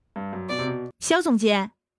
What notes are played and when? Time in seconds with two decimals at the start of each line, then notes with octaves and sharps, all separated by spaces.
0.16 G2
0.33 F#2
0.49 B2 D5
0.59 C3
0.67 B2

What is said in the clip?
：“肖总监，